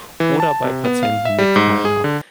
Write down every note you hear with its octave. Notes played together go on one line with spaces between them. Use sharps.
E3
A5
C3
B3
F5
E5
G3
G#2
G#4
D3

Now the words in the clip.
oder bei Patienten mit einer